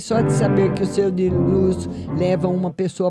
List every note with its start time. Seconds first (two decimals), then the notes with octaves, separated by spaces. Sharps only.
0.10 F1 D3 G3 B3
1.28 F#1 F2
2.05 F2 D3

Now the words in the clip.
só de saber que o seu de luz leva uma pessoa